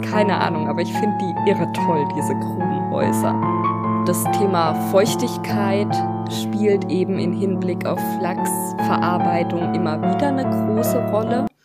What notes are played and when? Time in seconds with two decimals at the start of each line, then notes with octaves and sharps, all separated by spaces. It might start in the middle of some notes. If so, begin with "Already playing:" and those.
Already playing: A2
0.12 F#3 A#5
0.54 A2 A#5
0.94 F#3 G#5
1.37 A2 A5
1.78 F#3 A#5
2.19 A2 A5
2.60 F#3 G#5
3.01 A2 A5
3.22 A#5
3.42 F3 C6
3.64 C#6
3.84 A2 C6
4.25 F3 G5
4.66 A2 F#5
5.07 F3
5.49 A2 F#5
5.90 F3 G5
6.32 A2
6.73 F#3
7.14 A2
7.55 F#3
7.97 A2 G#5
8.37 F#3 A5
8.79 A2 G#5
9.20 F#3 G5
9.61 A2 F#5
10.03 F#3 F5
10.44 A2 E5
10.77 D#5
10.86 F#3 E5
11.27 A2 F5